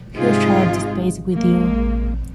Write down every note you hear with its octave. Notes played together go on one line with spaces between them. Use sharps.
G#2 C3 G#3 D#4 F4 G#4
G#3 A#3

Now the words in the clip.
who share the space with you.